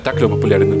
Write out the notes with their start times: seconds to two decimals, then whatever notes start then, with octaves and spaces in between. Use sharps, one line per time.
0.12 G1 G2 D3 A#4
0.29 G#4
0.45 G4
0.62 D#4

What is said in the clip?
так ли он популярен в